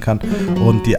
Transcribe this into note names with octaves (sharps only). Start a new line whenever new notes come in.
A3
G#3
G3
F3
F#3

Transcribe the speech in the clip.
kann und die